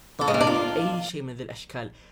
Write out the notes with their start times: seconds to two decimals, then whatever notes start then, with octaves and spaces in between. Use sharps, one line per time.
0.21 A4
0.28 G#3
0.34 A#3
0.41 D4
0.47 F4